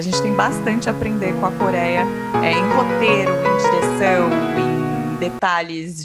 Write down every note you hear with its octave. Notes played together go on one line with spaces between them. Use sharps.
C#3 B4 B5
E3 G#3
C#3
E3 A#3
B2 A#4 A#5
G#3 A#4 A#5
A#2 G#4 G#5
B4 B5
F#3 A#3 A#4 A#5
B4 B5
C#3 C#5 C#6
C#5 C#6
G#3 B4 B5
A#4 A#5
B2 G#4 G#5
F#4 F#5
A#3
E4 E5
B2 F#4 F#5
A#3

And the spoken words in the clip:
gente tem bastante a aprender com a Coreia é, em roteiro, em direção, em detalhes